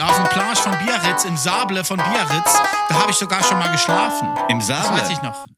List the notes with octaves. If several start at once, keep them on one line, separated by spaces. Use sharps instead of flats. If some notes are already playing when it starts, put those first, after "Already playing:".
B2 G3 B3 F#4
F#4
G4
B2 G3 B3 A4
G4
F4
D3 G3 B3 F#4
D3 G3 B3
C#3 F3 G#3 G4
A4
G#4
C#3 F3 A4
G#4
G4
G#4
B2 G#3 B3
B2 G#3 B3 F4
F4
C3 E3 G3 D4
C3 E3 G3
C3 D#3 G#3 C#4